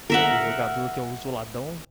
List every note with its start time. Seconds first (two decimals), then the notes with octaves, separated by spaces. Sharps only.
0.10 A#4 E5 F#5